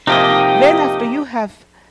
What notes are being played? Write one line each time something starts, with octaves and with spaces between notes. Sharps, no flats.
C3 F3 A#3 D#4 G4 D#5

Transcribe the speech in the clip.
Then, after you have